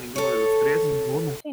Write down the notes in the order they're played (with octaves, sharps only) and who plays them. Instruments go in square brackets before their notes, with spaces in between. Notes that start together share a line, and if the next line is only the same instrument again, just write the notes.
[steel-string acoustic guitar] A4 C#5